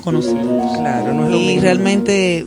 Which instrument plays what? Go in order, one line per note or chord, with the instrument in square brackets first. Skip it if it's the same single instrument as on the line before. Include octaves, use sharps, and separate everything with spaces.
[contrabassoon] B2 [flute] F4
[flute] C#5
[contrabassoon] A#2
[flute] C#5
[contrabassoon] B2 [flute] D#5
[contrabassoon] A#2 [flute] F#5
[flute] F#5
[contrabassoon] G#2 [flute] G#4
[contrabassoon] A#2 [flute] A#4
[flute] A#4
[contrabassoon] B2
A#2